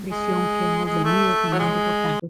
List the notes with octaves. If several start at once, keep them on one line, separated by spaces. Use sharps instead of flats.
G#3
G#3
A3
F#3
G#3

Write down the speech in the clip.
presión que hemos venido teniendo por tanto